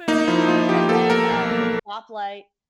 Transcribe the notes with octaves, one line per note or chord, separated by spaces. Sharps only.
A#3 D#4
F3 E4
A#3 F4
F3 G4
A#3 A4
A#3 A#4
B1
A#3